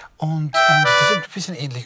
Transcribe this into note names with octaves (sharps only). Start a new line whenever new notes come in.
E5 G5
B4 D5